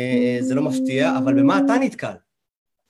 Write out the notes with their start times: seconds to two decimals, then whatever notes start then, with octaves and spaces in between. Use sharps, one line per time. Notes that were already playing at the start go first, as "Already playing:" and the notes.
0.12 B3
0.41 C4
0.69 C4
1.25 C#4
1.54 C#4